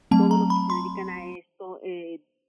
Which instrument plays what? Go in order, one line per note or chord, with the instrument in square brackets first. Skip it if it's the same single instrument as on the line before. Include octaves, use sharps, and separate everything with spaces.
[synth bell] F#3 A3 C4 A5
A#5
B5
C6